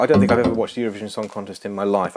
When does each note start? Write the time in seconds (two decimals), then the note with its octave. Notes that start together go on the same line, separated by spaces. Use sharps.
0.14 G2
0.29 F#2
0.45 F2